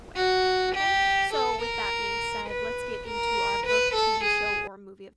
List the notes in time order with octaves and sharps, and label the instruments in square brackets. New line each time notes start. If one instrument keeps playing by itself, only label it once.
[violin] F#4
G4
A4
A#4
B4
A#4
B4
A4
G#4